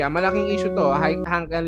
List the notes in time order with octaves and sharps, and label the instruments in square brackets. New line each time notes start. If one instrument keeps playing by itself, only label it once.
[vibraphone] F#4 C#5 C#6
F#3
D#4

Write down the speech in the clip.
ah, malaking issue to. A high ankle